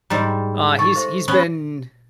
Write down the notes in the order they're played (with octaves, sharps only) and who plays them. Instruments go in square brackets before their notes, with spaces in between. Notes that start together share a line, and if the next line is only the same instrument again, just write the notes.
[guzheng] G#2 G3 [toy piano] A#5
[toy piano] D#4 G#4 C#6 [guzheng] A4
[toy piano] C5 E5 C6
[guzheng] B3 C#4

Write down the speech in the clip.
Uh, he's he's been.